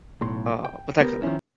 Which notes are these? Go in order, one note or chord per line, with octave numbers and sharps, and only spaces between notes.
B1 A2 C6
G5
B3 G4 A#4
D#3 F3 C4 C#4 E4